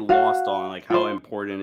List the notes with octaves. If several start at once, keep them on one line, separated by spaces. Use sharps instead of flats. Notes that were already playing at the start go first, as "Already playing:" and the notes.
F#4 F5
F4 C5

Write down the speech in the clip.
lost on like how important